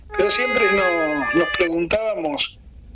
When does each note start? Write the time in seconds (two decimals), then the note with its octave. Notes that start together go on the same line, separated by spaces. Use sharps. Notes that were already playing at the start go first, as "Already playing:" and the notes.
0.12 G#4
1.22 D5